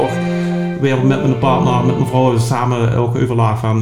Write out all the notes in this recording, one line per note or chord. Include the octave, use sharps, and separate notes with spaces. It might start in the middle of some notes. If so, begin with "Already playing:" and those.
Already playing: G4 C5 D#5 G5
F3
G3 D4 F4 A4
F3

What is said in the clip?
Ook weer met mijn partner, met mijn vrouw samen ook overlaag van...